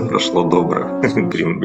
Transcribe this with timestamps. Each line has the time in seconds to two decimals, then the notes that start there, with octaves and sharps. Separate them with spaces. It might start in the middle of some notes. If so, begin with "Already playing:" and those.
Already playing: C4
0.18 E4
0.50 F#3
0.83 C#4
1.15 F3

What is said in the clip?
пройшло добре. крім